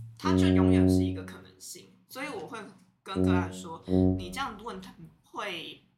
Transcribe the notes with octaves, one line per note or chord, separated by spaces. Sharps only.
F#2
F#2
F#2